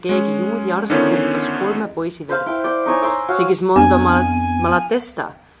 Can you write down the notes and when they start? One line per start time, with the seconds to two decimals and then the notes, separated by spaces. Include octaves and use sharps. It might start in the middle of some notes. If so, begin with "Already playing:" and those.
0.09 G#3 C#4
0.90 D3 D#3 F3 B3 C#4 E4
2.29 B4 C5 F5
2.46 E4 G5
2.64 D5 G5
2.86 D#4 C#5 G#5
3.02 A#5 C6 D6 E6
3.28 F#4 C#5 F5
3.76 F2 B3 D4 G#5